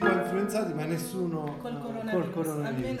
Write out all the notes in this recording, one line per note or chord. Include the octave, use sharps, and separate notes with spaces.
A3 B3 F4 G#4 F5 D#6 F6 G#6